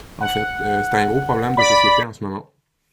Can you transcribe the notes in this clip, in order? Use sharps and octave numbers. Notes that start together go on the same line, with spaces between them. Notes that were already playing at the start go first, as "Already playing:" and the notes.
F#5
D5 B5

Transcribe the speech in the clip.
En fait, c'est un gros problème de société en ce moment.